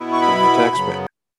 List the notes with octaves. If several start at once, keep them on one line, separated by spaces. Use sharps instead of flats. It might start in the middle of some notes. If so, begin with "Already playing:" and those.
Already playing: B2 B3 E4
C#6
B5
F#2 C#3 F#3 B3